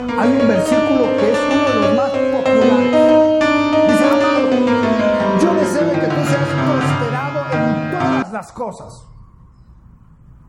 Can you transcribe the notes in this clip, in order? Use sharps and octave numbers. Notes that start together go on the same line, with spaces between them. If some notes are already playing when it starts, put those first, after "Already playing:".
Already playing: B3
A#3
C#4
C#4
D#4
D#4
D4
C4
C#4
D4
D4
D4
C#4
C4
C4
B3
D#4
D#4
D4
D#4
D4
C#4
D4
C4
B3
A#3
A3
G#3
G3
F#3
F3
E3
D#3
D3
C#3
C#3
C3
D3
C#3
D#3
C3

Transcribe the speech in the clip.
hay un versículo que es uno de los más populares. Dice, amado, yo deseo de que tú seas prosperado en todas las cosas.